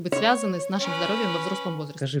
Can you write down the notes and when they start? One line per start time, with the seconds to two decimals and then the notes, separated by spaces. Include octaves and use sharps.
0.12 C#5
0.80 C#4 B4